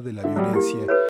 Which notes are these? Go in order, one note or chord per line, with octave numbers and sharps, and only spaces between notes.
D3 E5
F#3 G3
A#3 E4 G4
E4 A4 B4 C#5